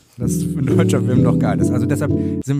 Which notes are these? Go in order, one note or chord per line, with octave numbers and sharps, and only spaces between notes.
E2 D3 F#3
A2 F#3 A3 D4
E2 C3 G3 B3 D4
G2 D3 A3 E4
F#2 D3 A3 E4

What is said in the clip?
Dass ein deutscher Film doch geil ist. Also deshalb sind